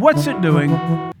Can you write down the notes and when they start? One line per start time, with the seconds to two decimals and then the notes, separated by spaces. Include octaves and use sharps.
0.14 D3 E4
0.32 F#4
0.50 E3
0.68 E3 F#4
0.87 E3